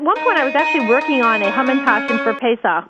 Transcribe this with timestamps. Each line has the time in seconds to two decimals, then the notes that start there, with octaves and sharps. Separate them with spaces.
0.16 D#4
0.37 D#4
0.59 D#4
0.80 D#4
1.01 D#4
1.23 D#4
1.44 C#4
1.67 C#4
1.87 C#4
2.08 C#4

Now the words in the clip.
one point I was actually working on a hamantashen for Pesach,